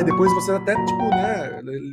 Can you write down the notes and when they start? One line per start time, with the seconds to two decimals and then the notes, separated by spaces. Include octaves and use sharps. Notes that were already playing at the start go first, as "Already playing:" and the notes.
Already playing: A#2 F#3
0.10 C#6
0.26 B5
0.75 A#2 F#3 A#5
0.88 A#5
1.00 G5
1.12 F#5
1.24 F#5